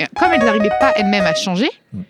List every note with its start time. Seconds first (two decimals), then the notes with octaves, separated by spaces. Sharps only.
0.16 G#5
0.25 F#5
0.33 D#5
0.41 C#5
0.60 D#5
0.71 F#5
0.81 D#5
1.00 F#5
1.20 D#5